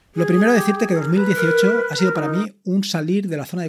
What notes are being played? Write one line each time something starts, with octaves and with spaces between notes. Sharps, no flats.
G#4
G#4
G4
G#4
G#4
A#4
B4
A#4
A#4
D#4